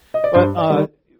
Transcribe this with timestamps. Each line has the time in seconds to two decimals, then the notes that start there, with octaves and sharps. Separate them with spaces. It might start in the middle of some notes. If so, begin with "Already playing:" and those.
0.14 D#5
0.24 D5
0.34 G2 C5
0.58 D5
0.70 D#3 G3